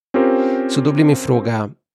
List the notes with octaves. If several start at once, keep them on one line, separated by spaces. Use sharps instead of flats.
C4 C#4 F4 G4 A#4 C5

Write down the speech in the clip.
Så då blir min fråga,